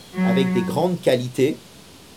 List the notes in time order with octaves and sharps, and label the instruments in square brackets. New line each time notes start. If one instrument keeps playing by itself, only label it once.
[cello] F#3